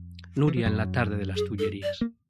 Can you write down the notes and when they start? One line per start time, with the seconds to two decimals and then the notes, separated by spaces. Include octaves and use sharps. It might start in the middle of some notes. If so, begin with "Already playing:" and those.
Already playing: F2
0.47 E3
0.57 F3
0.66 F#2 F#3
1.35 G#4
1.59 A4
1.83 D5
2.01 A#3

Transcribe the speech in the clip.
Nuria en la tarde de las Tullerías,